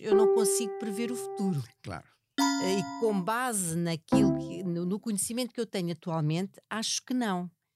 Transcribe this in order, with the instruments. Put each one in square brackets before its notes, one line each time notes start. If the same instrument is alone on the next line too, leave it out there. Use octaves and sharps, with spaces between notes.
[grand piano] G4
[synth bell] C#4 F5 A#5 B5
[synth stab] D2 C4 E4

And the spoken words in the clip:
eu não consigo prever o futuro. Claro. Eh, e com base naquilo que, no conhecimento que eu tenho atualmente, acho que não.